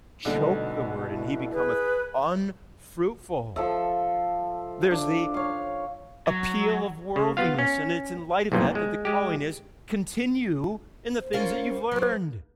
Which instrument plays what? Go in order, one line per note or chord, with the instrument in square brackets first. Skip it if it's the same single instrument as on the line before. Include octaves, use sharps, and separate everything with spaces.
[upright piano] C2 D3 A3 [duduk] B2 [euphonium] D#4
[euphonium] E4
[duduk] G#4 [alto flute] B4
[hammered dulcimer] F3 A4 E5
D4
C#5 F5
[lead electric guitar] F#3
[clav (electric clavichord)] C#3
B3 F4 F5
C#4
B1 E2 G2 A#2
G#3
G#3 G4
[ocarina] C5
[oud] C#4 F4 A#4
[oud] F#3 C4 [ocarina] B4